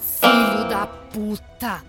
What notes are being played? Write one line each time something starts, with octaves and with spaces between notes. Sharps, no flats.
E3 A#3 C4